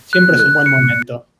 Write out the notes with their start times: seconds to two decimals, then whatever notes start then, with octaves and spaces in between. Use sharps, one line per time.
0.13 F#6
0.40 F#6
0.66 C#7